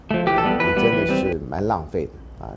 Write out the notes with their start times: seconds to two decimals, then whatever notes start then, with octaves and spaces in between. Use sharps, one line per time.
0.11 F3 A3
0.27 E3 G4
0.38 A4
0.44 G3 B3
0.60 E3 B4
0.76 G3 B3
0.93 E3
1.09 G3 C4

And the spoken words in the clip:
呃，你真的是蛮浪费的啊！